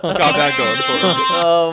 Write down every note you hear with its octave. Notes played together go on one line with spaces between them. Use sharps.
C#4
C4